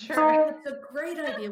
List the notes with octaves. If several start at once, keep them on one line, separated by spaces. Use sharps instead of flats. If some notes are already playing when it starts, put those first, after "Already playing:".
D#4